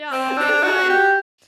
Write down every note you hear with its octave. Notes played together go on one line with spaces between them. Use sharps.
C4
D4
F#4
G4